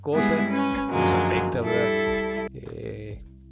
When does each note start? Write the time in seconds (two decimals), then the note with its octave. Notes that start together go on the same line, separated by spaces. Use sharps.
0.13 G3 G#3 B3 E4 G#4
0.50 C#4 B4
0.89 F#2 D3 F3 F#3 G#3 A#3
1.63 G3 E4 A4